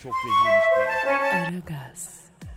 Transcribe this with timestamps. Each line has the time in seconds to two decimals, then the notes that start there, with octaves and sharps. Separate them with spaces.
0.12 C6
0.28 C#6
0.43 E5
0.72 C5
0.87 A5
1.05 C#4
1.21 A5